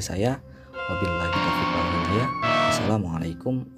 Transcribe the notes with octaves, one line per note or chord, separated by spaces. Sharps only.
C5 F5
E2 C4 A#5 C#6
A#2 D#3 D#4 E5 D6